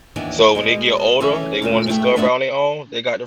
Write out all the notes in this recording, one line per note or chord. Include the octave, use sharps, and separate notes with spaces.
D#2 E3 B3 D4
B2 G#3 B3
E3 C#4 A4 E5
D2 A#2 C#3
B2 A3 E4 E5 G5
A3 B3 D4 F4 D5 E5